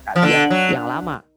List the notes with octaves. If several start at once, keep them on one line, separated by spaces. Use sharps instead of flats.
F3
D3
F#3